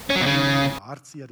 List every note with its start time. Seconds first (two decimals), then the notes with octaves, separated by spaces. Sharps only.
0.10 C#4
0.15 F#3
0.21 B2
0.26 C#3